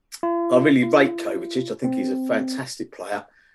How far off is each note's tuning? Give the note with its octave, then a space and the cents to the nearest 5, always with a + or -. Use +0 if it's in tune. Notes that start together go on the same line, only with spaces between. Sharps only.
F4 -45
F4 -45
C4 -10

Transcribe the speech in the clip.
I really rate Kovacic. I think he's a fantastic player,